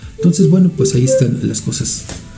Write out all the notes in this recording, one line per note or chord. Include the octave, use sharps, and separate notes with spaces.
A4
G4
G4
C5